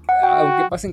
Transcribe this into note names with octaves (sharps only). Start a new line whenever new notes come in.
F#5
F#4 G5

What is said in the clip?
aunque pasen